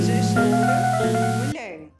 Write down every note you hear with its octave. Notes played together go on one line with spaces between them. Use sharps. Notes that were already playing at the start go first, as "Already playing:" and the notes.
Already playing: A2 F3 G#3 F#5
B2 G#3 F5
F5
F#5
F5
F#5
E5
A#2 F#3 A3 F5
F5
F#5